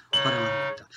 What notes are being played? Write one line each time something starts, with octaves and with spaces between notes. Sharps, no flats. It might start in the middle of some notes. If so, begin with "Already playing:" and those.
C#3 D#4 C#5 F#7